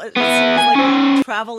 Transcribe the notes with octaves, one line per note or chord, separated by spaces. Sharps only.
B3 E4
G#5
C#4 C5